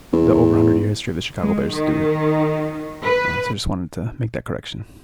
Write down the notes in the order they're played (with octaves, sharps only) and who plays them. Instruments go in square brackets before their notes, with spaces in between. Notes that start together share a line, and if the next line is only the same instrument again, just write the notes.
[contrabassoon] E2
[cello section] G#3
D#3
B4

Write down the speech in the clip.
the over 100 year history of the Chicago Bears to do it. Uh, so just wanted to make that correction.